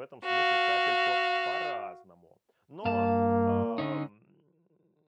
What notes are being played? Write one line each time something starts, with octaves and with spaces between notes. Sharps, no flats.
F#4 F5
G2 A#3 F5 A5
D3 C#4 D#4